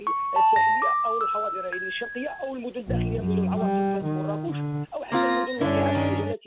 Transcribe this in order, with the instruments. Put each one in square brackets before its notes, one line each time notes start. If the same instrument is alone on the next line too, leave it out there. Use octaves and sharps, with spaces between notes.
[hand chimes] C#6
A5
A#6
D6
E6
G#6
[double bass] A#1
F#2
G3
D#3
D3
[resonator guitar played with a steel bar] A#3 C4 F4 [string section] A#6
[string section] G2 C#4 D4 [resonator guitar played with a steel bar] D3 E4
[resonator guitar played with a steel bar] D#3